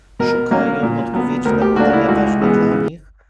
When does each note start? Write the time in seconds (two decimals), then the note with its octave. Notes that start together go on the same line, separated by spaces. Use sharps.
0.19 B2 A#4
0.51 F#3 A#3 C#4
0.83 A#2
1.14 F#3 B3
1.45 D2 A#4
1.62 G4
1.76 D3 A#3 D4 F#4
1.93 E4
2.08 C#2 F#4
2.40 C#3 E3 B3
2.72 C#3